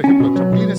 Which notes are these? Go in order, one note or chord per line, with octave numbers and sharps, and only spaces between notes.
C#4
B2
F#3
B2